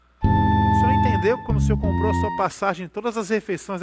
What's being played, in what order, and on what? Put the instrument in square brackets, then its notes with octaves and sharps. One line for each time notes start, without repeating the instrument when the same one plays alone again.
[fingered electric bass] E2 G#2 C3 [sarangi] A5
[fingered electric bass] C#2
[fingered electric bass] F2 [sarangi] A#5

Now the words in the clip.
o senhor não entendeu que quando o senhor comprou a sua passagem, todas as refeições